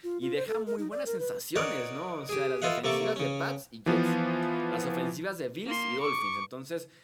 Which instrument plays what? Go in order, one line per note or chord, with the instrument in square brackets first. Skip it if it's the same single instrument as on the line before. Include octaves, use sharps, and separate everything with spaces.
[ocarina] F4
F4
C5
A4
A#4
D#4
D5
A#4
B4
[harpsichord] D#4 A#4 C#5 D5 F#5
G4 G#4
E4 F4 A4 D#5 F5 F#5
C3 A3 A#3 A4 C#6 D6
C#3 C#4
[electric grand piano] E3 F3 B3
[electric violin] A#3 C6
C#6 D6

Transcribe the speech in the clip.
y deja muy buenas sensaciones, ¿no? O sea, las defensivas de Pats y Jets, las ofensivas de Bills y Dolphins. Entonces,